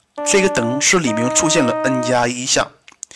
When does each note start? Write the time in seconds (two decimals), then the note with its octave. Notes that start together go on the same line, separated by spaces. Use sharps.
0.18 D4
1.07 D#4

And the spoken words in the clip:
这个等式里面出现了 n 加一项。